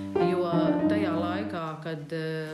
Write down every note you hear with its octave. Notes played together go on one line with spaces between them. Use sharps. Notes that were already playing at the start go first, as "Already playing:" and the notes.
Already playing: G2
G4
F3 F4
F3 D#4
D4
D#4
G2
G2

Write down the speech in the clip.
Jo tajā laikā, kad